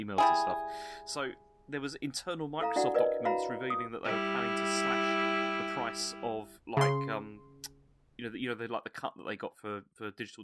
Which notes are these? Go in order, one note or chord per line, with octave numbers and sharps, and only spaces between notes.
G3 E4 G#4
E4 A4 F5 A#5
D4 E4 F#4 D5 F#5
A#4 B4 D5 D#5
E4 F#4 F5 A#5 B5
D#6
G3 E4
C#3 C6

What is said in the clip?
emails and stuff. So there was internal Microsoft documents revealing that they were planning to slash the price of like um you know the, you know the like the cut that they got for for digital